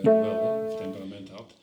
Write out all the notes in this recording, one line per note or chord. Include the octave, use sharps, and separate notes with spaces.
A3